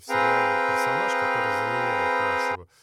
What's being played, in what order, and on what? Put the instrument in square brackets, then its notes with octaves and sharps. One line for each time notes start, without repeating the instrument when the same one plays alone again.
[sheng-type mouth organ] C4 G#4 B4 F5 G5 A#5